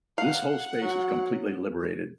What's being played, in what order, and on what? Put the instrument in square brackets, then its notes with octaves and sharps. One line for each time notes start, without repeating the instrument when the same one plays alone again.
[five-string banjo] F5 [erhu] F#5
[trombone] F#3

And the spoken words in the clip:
This whole space is completely liberated.